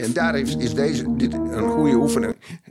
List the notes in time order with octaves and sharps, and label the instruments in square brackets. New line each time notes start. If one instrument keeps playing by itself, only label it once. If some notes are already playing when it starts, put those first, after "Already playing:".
Already playing: [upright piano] E4
D#2
D#3
D#2
D#2
E4
A#3
D#2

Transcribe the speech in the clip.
En daar is, is deze dit een goede oefening.